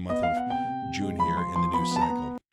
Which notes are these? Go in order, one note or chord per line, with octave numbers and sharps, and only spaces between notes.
B3 D#5
F5
B3
F#5
C3 G5
C3
C3
G#3
F3 B5
F3 C6
F3 C6
B3 B5
B3 A5
A#5
B3